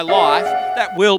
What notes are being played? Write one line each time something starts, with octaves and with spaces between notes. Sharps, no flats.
G#4 D5 E5 F5
F#5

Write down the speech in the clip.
life, that will